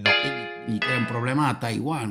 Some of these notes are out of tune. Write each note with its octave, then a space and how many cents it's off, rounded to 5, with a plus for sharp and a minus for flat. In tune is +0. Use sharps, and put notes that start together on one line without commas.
F4 +0 G#4 +0 D5 -10
B3 +0 G#4 -10 E5 +0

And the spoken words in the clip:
no. E gli, gli crea un problema a Taiwan,